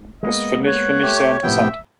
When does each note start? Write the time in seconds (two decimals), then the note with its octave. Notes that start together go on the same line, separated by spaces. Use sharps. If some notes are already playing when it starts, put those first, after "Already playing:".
0.23 G#3 A#3 B3 D#5
0.65 C#5 F#6
1.03 A3 G4
1.43 A2 C3 F3 B3 E5 G5